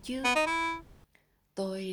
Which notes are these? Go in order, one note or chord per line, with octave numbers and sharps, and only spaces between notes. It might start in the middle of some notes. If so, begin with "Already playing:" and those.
B3
D#4
E4